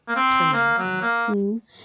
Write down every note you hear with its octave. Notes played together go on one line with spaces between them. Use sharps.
A#3
C4
A#3
F#3
A#3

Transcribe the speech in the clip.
trainieren können. Hm.